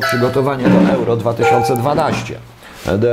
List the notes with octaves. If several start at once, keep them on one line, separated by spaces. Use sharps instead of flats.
E5 E6 F#6 G#6
F3 F#3 D4 D#4
A#4 G5 G#5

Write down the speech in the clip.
przygotowanie do Euro 2012 do